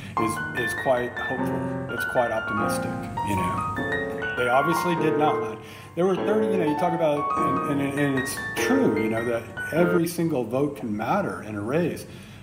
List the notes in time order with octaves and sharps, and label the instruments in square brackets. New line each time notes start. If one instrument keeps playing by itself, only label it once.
[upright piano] D#3 A#3 F4 A#4 [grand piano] C6
[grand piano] F#6
A6
A#6
A#6
A6
[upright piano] F2 C3 F#3
[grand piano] F6
F#6
A6
F6
C#6
[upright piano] A#2 F3 C4 [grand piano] D#6
[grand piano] A#5
C#6
D#6
[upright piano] F2 C#3 A3 C#4 [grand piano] A6
[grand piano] A#6
F#6
F6
C6
C#6
A#5
C6
[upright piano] A#2 A3 D#4 A#4
[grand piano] C6
[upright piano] A2 A3 C#4
[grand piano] A5
F#5
C#6
D#6
[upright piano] F#2 F3 A#3 D#4 [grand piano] C#6
[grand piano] D#6
A#6
A#6
A6
[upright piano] A#2 A3 D#4 A#4 [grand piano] A6
[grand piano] C7
A#6
F#6
[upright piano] F3 A3 D#4 [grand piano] F6